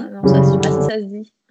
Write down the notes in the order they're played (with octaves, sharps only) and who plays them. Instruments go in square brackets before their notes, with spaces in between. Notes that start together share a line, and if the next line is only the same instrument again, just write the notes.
[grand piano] F#2 E3 G3 [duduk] C#3
[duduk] C#3
D3